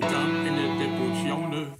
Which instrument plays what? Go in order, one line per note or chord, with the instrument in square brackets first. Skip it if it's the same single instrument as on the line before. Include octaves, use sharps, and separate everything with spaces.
[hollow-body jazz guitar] A2 D3 A#5 [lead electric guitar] E3 [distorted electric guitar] F#3 [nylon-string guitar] B4 E5